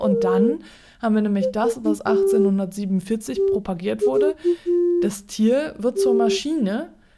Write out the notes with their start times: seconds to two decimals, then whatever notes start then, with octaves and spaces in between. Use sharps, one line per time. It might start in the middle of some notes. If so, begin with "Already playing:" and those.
0.02 C5
0.12 A#4
1.41 C5
1.63 A#4
1.84 D#4
2.07 G4
3.36 G4
4.01 G#4
4.14 G#4
4.23 G4
4.44 F4
4.66 F4
5.96 G4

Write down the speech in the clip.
Und dann haben wir nämlich das, was 1847 propagiert wurde. Das Tier wird zur Maschine,